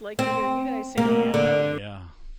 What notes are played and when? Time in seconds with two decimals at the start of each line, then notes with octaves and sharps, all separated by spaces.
0.19 C4
0.98 A#3
1.34 D3